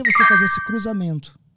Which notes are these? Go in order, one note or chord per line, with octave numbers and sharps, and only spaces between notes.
A#6
C7
D6
G6